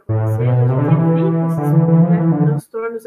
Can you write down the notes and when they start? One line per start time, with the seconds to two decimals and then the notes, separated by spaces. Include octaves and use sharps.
0.09 A2
0.39 B2
0.69 C3
0.78 D3
0.88 E3
0.99 E3
1.57 D3
1.73 E3
1.88 E3
2.02 F3
2.18 E3
2.32 D3